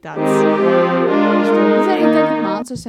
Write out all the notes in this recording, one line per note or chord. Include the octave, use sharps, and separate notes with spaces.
D#3 G#3 C4 D#4 G4
F3 C4 F4
G#3 D4 F4 A#4
G#3 D#4
D#3 A#3 D#4